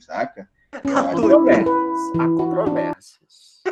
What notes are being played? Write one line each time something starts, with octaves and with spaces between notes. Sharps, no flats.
C#4
E4
B4
E3
F#4
D4